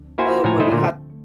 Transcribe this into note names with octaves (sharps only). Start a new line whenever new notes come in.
A#3 E4 F#4 C5 G#5
A2 F3 A4 G#5 A#5
A3 E4 A4 C5 D#5
A#2 D3 A#4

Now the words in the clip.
uh, melihat